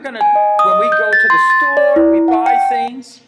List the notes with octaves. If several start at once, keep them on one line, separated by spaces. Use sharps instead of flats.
G#5
D#5
D#6
D#5
G6
A6
C6
A6
D5
E4
F#5
G5